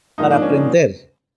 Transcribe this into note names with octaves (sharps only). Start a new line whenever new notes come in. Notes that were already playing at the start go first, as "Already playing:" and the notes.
G#2 F3 A#3 D#4
D4
C#4
D4